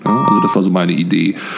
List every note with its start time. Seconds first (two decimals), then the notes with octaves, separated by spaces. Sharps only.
0.06 A#5 D6
0.25 A#5 D6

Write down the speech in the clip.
Ja, also das war so meine Idee.